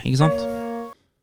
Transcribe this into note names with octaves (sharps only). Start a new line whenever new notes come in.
A#3 C#5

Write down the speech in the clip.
ikke sant?